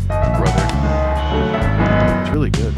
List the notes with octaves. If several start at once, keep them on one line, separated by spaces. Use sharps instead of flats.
D#2 D#5
E5
C#3 E3 E5
F#5
D#2 E5
D#3 G#3 D#4
D#2
C#3 F#3 A3
G#1 E5
F#2 E3 G#3 B3
F#2